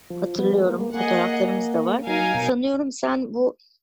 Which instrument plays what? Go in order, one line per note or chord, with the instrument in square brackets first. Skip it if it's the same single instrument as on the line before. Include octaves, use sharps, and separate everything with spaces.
[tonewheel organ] F3
B3
G#3
A#3
A#3
[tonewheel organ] A#3 [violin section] G#4 D#5 F#5
[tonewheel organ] F#3 [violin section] D#4 A#4 F5 G#5
[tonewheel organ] B2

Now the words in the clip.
hatırlıyorum. Fotoğraflarımız da var. Sanıyorum sen bu